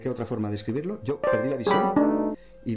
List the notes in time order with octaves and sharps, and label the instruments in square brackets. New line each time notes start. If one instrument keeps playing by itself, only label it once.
[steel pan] C5 D5
[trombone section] F#2 F#3 G3 [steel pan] G#4 B5
[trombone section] B2 A3 D#4 [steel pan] D4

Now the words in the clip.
qué otra forma describirlo, yo perdí la visión y